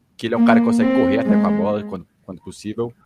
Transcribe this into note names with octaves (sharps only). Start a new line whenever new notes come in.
A#3
C4
G#3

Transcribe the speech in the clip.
que ele é um cara que consegue correr até com a bola quando, quando possível.